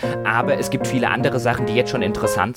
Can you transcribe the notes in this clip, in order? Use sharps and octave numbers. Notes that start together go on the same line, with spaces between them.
A#2 C5
G3 C#5
C#5
A#2 C5
A#2
G#3
G#3
C5